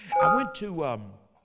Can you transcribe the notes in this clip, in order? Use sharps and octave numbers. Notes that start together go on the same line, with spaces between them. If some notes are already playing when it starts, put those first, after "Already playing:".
C5 G#5 D#6 F6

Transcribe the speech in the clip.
I went to, um,